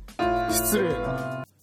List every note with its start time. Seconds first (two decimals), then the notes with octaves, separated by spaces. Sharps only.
0.19 A2 F4
0.48 A2
0.76 B3
1.05 C3